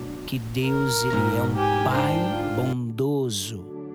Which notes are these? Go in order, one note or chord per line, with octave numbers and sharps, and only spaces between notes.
A#4
G#2 A#5
G4 G#5
D4 A#4 C5 G5
F4